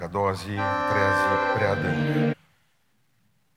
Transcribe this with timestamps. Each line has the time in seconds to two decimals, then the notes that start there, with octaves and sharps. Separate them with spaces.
0.57 C4 D4 G5
1.10 G4 B4 C5
1.59 D3 D#3 A#3 G5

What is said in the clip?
A doua zi, a treia zi, prea adânc.